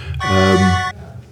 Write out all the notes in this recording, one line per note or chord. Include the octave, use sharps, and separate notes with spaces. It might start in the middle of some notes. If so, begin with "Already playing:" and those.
D5 F#5 C#6 A6 B6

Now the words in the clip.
Um,